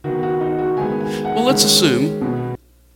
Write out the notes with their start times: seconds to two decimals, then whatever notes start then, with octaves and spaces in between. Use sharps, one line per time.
0.04 D#3 B3 F#4
0.23 F#4
0.40 D#4
0.59 F#4
0.77 D#3 G#3 B3 G#5
1.01 G#5
1.25 F#5
1.48 D#3 G#3 C#4
2.21 B2 B3